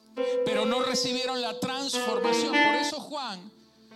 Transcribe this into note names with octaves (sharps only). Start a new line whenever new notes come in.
C4 B4
C4
B3 B4
A#4
A#3 E4
D#4
D4 E4